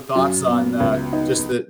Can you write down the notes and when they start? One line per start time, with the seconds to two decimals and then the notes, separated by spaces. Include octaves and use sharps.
0.15 F#2
0.48 B3
0.80 C#2
1.13 D#4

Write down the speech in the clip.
thoughts on uh, just the